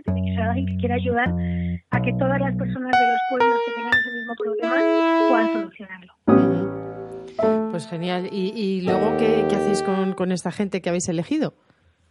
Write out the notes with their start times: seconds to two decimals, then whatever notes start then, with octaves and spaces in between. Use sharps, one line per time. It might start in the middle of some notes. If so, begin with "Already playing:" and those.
0.08 F#2
1.26 F2
1.93 B1
2.93 F#5
3.40 A#4
3.92 A6
4.62 E4
6.27 A1 G3 B3 C#4 G4 D#6
7.39 A3 E5
8.87 D#2 G4 A4 D#5 F#5